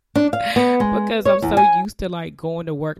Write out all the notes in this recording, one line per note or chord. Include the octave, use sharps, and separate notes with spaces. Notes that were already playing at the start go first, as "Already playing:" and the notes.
D4
F5
B3
G#3
C#5
E2
G#5